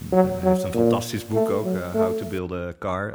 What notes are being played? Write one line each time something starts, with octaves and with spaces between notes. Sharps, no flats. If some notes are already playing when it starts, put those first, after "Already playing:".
F#3
F#3
A#2
A3
F#3
A3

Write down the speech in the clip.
heeft een fantastisch boek ook, How to Build a Car.